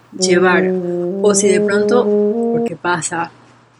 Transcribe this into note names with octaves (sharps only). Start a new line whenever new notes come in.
F#3
F#3
F3
G3
G#3
G#3
G#3
A#3